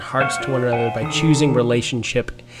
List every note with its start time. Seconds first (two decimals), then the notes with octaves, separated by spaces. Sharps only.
0.21 C5 F5 F#5 C#6 F6
0.40 F4 D5
0.73 C5 E5 F#5 G#5
1.02 D3 D#3 A4 D#6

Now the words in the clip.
hearts to one another by choosing relationship